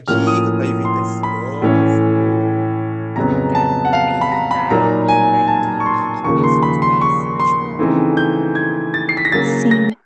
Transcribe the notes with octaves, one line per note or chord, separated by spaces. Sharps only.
A2 F3 A#3 C#4 F6
D#6
C6
B5
A2 E3 A3 C#4
F2 C#3 F#3 B3 A#5
A5
F#5
F5
B5
A#5
B5
A#2 F#3 A#3 D#4 A#5
G#5
A5
C#6
C6
D#2 C#3 F3 A#3 C#6
C6
B5
C6
C#6
C6
C#3 E3 A3 C4 D#4
G6
G#6
A6
C7
B6
A#6
C#3 F#3 A#3 A6
A#6